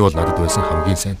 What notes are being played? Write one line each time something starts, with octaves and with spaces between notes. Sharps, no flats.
E2 D4 D#4 G4
G3 A3 D#4 G#4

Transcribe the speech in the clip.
бол надад байсан хамгийн сайн